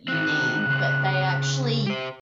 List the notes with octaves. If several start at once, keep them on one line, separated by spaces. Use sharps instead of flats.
D#3 C4 F#6
C#3 C4
G4 C5